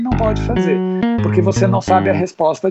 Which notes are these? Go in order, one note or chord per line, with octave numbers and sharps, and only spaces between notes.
F1
G#1
F#3
A#3
G#2
A#2
G2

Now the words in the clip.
não pode fazer, porque você não sabe a resposta